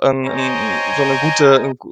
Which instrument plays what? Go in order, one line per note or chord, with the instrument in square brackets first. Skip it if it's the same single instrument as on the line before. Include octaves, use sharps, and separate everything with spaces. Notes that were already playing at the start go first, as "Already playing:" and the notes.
[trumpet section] C5 C#5 D#5 G5 G#5 A#5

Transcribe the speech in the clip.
ähm, so eine gute, ein